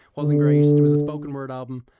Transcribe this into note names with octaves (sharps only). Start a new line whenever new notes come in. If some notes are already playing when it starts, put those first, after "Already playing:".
D3